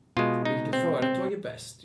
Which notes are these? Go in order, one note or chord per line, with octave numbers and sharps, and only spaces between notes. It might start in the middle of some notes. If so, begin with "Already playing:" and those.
B2 G#3 F4
D#4
C4
C4